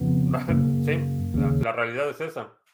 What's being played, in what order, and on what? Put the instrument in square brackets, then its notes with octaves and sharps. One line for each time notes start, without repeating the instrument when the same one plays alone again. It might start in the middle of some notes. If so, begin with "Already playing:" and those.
Already playing: [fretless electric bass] F2 C#3 B3
F#2 C#3 A#3
D#2 C#3